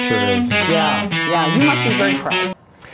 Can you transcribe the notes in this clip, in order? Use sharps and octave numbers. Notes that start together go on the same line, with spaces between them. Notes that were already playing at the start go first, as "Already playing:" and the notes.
Already playing: B3
G#3
F#3
G#3
E3
C#3
B2
B2
C#3
F#3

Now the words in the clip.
sure is. Yeah, yeah. You must be very proud.